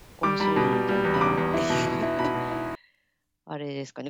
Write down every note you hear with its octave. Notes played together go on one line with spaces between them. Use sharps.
G3 D6
G3 B5
B2
G3
G3
E2
B5
E2 D6
E2
E4
B2
E4
E4
B2 B5
B2
E4